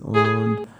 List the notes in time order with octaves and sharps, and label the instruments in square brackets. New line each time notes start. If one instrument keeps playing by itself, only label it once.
[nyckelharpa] G#4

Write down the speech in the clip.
Und